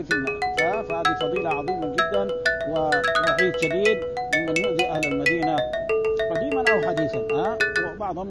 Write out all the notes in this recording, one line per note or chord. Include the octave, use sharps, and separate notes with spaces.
G#4 F#6 A6
G#4
F#5
B4 A6 C#7
G#4
G#4
F#5 E6 G#6
B4
G#4
G#4
F#5
B4
E5 E6 G#6
B4
B4
E5 F#6 A6
E5
B4
B4 F#6 A6
E5 E6 G#6
D#6 F#6
E5 E6 G#6
B4 G#6 B6
B4
C#7 E7
E5
B4 B6 D#7
B4
F#5
D#5 A6 C#7
B4
C#7 E7
B4
F#5 D#7 F#7
D#5
C#7 E7
B4
B4 B6 D#7
F#5
D#5
E5
A4
A4
E5
E5
A4
A4 G#6 B6
E5
E5
A4
A4
E5
G#4 F#6 A6
G#4 F#6 A6